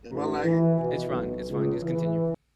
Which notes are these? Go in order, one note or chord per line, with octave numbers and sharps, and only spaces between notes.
A1
E3
B2
B1
C#2
E3